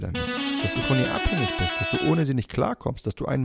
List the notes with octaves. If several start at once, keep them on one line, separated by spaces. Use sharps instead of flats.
B3
B3
C#4
E4
E4
D4
E4
F#4
E4
F#4
E4
F#4
E4
F#4